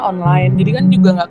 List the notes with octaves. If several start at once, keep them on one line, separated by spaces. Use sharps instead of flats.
D3
C3
F#3
D#3
F#3
F#3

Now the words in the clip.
online, jadi kan juga nggak